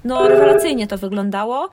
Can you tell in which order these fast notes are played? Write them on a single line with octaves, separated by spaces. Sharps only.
E5 G4 G#4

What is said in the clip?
No rewelacyjnie to wyglądało.